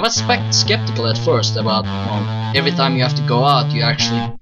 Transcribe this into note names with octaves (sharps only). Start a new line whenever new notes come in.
A2
G2
A2
A2
A#2
A2
A2
G2
G2
A2
E3
F3
E3
C3
D3
A#2